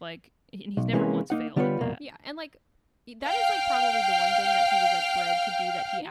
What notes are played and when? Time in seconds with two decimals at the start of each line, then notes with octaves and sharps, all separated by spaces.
0.77 B1
0.93 C3 E3 G#3 A#3 C#4
1.30 A#3 D#4 F#5
1.56 D3 G3 B3 F4 B4 C#5
1.81 C2 F2 B2 A#3
3.25 F5 G5 F6